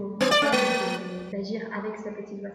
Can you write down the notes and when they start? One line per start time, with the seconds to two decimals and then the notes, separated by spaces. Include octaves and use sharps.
0.21 B3
0.31 D5
0.42 C#4
0.52 A#3